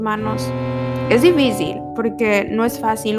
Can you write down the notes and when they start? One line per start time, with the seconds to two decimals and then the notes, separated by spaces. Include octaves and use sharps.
0.19 B2 C4